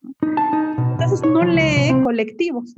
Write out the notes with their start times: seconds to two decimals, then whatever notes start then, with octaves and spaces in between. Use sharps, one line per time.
0.23 D#4
0.37 A5
0.53 D#4
0.78 B2
0.99 B2
1.23 C#5
1.42 F3
1.54 C#2
1.76 C3
1.90 C4